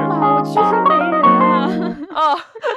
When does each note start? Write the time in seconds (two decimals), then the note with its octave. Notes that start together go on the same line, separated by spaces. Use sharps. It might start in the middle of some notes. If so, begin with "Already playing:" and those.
Already playing: D#3 G#3 C#4 F4
0.22 G#4
0.56 F#3 C4 D#4 G#4
0.73 A#4
0.86 C#5
0.90 D#5
1.01 F5
1.12 D#5
1.23 F#3 A#3 D#4 C#5
1.41 C5